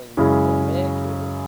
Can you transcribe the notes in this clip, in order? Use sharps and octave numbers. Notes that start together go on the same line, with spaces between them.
F#2 C#3 G#3 C#4 E4